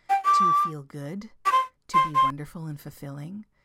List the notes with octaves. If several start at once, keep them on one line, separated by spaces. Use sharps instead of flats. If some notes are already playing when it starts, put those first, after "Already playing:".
G5
D6
D6
C6
C6
C6